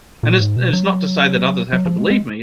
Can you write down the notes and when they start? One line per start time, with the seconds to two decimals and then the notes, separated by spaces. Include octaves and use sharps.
0.23 A#2
0.40 G#2
0.56 B2
0.73 F#3
1.73 F#3
1.85 F3
1.98 G#3
2.10 G#3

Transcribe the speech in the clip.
And it's, it's not to say that others have to believe me.